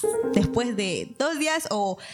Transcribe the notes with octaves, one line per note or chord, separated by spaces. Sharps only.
G#4
A#4
C4